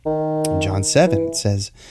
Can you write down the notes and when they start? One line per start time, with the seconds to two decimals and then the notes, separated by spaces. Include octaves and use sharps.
0.06 D#3
1.06 E3